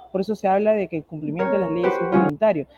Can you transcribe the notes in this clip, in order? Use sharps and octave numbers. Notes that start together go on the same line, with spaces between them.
A#4 C#5
F#4 G4 B4 C5
F#3 G#3 C#4 F4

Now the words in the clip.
Por eso se habla de que el cumplimiento de las leyes es voluntario.